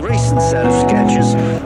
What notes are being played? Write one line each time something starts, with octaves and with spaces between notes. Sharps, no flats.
A#2 E3
A#2 E3
F#3 B3
E3 G#3
A#2